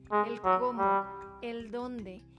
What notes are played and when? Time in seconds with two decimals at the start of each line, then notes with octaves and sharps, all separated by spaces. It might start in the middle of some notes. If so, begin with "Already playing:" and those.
0.12 G#3
0.45 F#3
0.78 G3